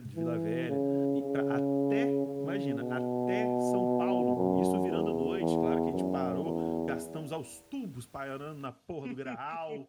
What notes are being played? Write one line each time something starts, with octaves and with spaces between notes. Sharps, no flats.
E3
C#3
C#3
C#3
B2
F#2
E2
E2
F#2
E2